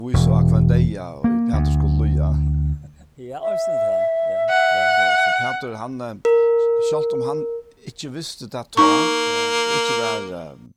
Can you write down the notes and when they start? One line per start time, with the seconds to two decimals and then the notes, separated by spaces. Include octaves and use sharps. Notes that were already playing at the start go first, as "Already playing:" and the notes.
0.14 E1
1.24 A#3
1.53 D2
3.42 E5
4.49 F#5
6.25 A#4
8.77 A#3 D#4 C#6